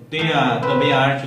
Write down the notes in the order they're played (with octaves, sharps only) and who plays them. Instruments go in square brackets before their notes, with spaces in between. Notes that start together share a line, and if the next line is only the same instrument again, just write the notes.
[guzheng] D#3 A3
[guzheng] C4 [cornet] B4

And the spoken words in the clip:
tem a, também a arte